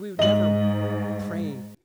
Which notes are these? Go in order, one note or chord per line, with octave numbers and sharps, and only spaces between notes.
G#2 D#5 F#7